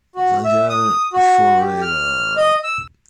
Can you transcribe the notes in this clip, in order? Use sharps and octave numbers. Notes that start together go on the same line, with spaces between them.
F#4
E5
D#6
F#4
G4
F6
D#5
E6